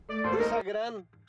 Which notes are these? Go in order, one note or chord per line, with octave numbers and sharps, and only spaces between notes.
A3 D5
D#2 C5
A4
D#4 A#4